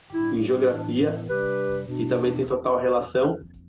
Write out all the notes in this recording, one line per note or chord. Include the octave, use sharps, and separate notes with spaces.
A2 G3 D4 E4
A2 E3 B3 D4
C3 G3 D4 G4 B4
B2 B3 D4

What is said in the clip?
em geografia, que também tem total relação,